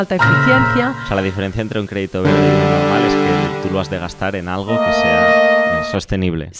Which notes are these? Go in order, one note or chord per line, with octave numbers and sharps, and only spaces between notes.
A#2 C#3 C5 E5 A#5 B5 F6 A#6
D3 G3
A3 A#3 D#5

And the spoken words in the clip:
alta eficiencia. O sea, la diferencia entre un crédito verde y uno normal es que tú lo has de gastar en algo que sea eh, sostenible.